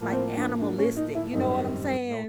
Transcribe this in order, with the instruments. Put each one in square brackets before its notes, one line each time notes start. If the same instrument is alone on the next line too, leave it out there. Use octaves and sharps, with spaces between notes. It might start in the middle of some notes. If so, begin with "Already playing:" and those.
Already playing: [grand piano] A2 F3 A#3
[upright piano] C4
D4
D4
C#4
D#4
E4
[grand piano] G#1 F#2 D#3 G3 C4 [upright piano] D#4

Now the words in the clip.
like animalistic. You know what I'm saying?